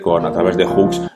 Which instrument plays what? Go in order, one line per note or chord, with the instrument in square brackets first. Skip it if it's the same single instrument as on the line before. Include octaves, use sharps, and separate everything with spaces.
[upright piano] C#2
A#3
F3
A#3
C#2
F3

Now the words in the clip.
con a través de hooks.